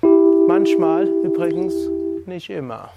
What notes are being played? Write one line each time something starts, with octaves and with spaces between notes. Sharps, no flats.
E4 G4